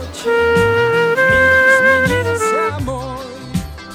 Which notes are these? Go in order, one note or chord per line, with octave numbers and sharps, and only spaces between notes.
A#4
C5
B4
A#4
A4